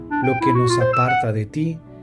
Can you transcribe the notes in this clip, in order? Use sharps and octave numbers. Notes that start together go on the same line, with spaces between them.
D4
G5
E4
F#4
F4
C5
E6
F#5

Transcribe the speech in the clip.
lo que nos aparta de ti,